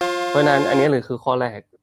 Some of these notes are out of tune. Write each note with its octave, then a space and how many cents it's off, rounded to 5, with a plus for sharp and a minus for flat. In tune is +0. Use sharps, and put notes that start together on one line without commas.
F4 +10 C5 +40 F5 +20